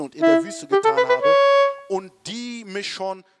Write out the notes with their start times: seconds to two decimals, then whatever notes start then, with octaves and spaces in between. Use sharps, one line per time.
0.22 E4
0.72 G4
0.84 A4
0.97 B4
1.09 B4
1.22 C#5